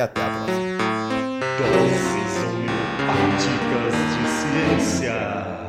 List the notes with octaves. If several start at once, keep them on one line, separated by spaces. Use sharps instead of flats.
A2
F#3
A2
C4
C3
F#3
F4
F3
C#2
C#3
C#2
A#3
D#2
D#3
C#4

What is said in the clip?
até a próxima. Doses homeopáticas de ciência.